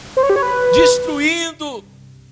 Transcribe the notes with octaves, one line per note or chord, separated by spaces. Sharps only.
C5
C#5
G4
C#5
B4